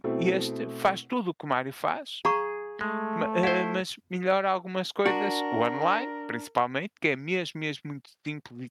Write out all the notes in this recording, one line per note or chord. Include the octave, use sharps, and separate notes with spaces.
B2 A3 C4 E4
G#4 F5 A#5 C#6
G#3 A3
E4 C5 F5 F#5
D4 F#4 A#4